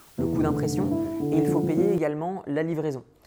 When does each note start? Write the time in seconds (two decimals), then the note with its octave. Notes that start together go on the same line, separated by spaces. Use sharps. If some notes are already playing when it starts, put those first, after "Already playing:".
0.18 E2
0.33 F1
0.47 D3
0.61 F1
0.77 G2
0.91 E4
1.05 E4
1.20 D3
1.34 D3
1.48 F3
1.63 F3
1.77 F3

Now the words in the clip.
le coût d'impression et il faut payer également la livraison.